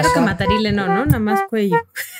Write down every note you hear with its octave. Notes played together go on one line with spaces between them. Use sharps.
B4
B4
G4
G4
A#4